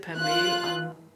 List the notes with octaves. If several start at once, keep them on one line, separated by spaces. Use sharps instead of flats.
F4 F#6